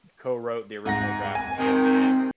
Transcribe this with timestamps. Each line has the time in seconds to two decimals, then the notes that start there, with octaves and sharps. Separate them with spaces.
0.86 G#2 F#5 A#6
1.35 G#5
1.58 G#2 C3 D#3 C4